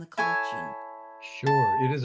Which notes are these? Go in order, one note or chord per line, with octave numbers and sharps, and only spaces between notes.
E4 A4 C#5 G#5
A5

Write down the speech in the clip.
the collection. Sure, it is